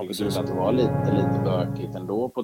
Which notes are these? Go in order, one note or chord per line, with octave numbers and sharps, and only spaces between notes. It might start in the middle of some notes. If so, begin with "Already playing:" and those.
G1 F2 A#2 C#3 C#4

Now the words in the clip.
Vilket gjorde att det var lite, lite bökigt ändå på